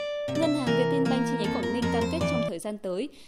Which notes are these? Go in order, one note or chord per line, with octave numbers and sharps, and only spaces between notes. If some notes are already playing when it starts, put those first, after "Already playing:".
Already playing: D5
C3 E5
D5
E5
E3 A#4
A#3 A#4
F2 A4
A#4
F2 A#4
C5
E3 D5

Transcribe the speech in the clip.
Ngân hàng Vietinbank chi nhánh Quảng Ninh cam kết trong thời gian tới